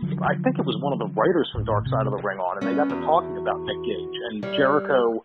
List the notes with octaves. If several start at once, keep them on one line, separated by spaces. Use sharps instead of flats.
D3 F3 F#3
D1 G#1 A2
C3
G3 B3 C#4
E2 F#4
G3 C#5 F6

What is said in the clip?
I think it was one of the writers from Dark Side of the Ring on, and they got to talking about Nick Gage and Jericho.